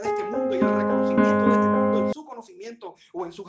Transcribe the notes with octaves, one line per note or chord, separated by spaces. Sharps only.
G#4
C4
G#3
C4
G#3
G#3
C4